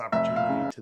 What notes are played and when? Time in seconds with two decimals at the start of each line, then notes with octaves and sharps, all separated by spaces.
0.12 F1 E5
0.36 F5
0.49 C#3